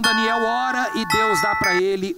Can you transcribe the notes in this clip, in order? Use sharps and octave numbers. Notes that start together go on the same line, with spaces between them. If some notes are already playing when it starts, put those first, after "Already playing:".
A5 C#6 F#6 A6
A5 E6 B6
B6
A6 C#7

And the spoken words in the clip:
Daniel ora e Deus dá para ele